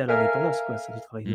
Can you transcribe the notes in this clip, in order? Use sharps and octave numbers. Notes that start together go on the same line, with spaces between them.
A4 A#4 E5 F5 G#5 F6